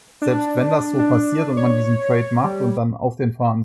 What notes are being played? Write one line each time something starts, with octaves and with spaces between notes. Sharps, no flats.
D4
D4
C#5
G3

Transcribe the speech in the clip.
selbst wenn das so passiert und man diesen Trade macht und dann auf den fahrenden